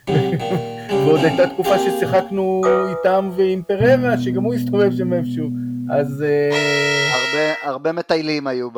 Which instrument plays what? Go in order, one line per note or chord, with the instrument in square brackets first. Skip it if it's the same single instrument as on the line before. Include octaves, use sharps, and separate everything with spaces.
[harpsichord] G#2 C3 F#3
A#2 D#3
C#3 G3 G#3
E3 F3 A3 C4 C#4
A#3 C4 F4 G4 G#4
[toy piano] F4 B4 E5 G#5 D6 D#6
[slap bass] B2 G#3
[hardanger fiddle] A#4 E5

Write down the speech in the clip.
ועוד הייתה תקופה ששיחקנו איתם ועם פררה, שגם הוא הסתובב שם איפשהו. אז... אה, הרבה, הרבה מטיילים היו ב...